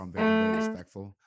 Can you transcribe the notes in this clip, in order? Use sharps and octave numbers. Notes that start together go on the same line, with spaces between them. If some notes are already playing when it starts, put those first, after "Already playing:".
A3